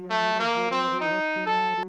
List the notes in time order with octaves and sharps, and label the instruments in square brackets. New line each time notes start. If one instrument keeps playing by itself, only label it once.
[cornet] A3
A#3
C4
D#4
A4